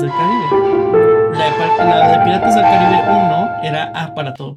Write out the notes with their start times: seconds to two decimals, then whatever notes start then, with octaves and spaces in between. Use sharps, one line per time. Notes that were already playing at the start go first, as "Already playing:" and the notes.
Already playing: F4
0.10 B5
0.51 G4
0.72 F4
0.94 A4
1.37 A5
1.79 F5
2.01 G5
2.21 G5
2.42 F5
2.64 G5 A5
2.84 G5
3.07 F5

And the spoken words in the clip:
del Caribe. Mm, La de, la de Piratas del Caribe 1 era A para todo